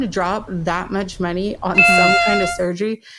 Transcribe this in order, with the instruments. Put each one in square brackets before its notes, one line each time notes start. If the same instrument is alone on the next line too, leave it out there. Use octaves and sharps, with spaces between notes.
[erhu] F5 [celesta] E7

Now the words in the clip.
to drop that much money on mm-hmm. some kind of surgery,